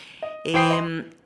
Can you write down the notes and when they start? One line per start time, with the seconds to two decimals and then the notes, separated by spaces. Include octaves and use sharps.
0.22 D#5
0.54 E3 C5 G5 D#6 C7
0.70 D#5 C6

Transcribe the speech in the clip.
Em,